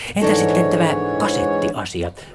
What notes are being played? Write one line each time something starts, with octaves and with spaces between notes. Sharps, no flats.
G#2 E3 D4 D#4 A4 C#5